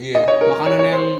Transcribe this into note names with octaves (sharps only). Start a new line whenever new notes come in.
D#5
C#5
A#4
C#5
C#5
C5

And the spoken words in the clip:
Iya Makanan yang